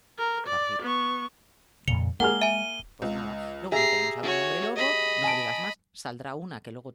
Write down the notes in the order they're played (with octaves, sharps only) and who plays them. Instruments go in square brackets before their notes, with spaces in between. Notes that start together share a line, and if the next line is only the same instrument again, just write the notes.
[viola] A#4
D5
B3 C#6
[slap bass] F2 A#2 C#3 [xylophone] C#7 F7 G7
[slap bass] G#3 [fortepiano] A#3 G#4 F6 [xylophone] F#5 [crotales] G7
[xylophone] E5 G#5 [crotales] D#7
[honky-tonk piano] C#2
[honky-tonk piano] G4 G#4 E5 [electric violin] A#5 C7
[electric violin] F#4 C#5
D#5 B5
[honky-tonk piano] G#5 A5 D7